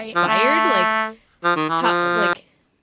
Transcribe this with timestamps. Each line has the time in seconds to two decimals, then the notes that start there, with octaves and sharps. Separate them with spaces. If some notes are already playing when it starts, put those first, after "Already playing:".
0.15 F3
0.28 A3
1.44 F3
1.56 D#3
1.69 E3
1.82 F3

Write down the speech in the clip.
inspired? Like how? Like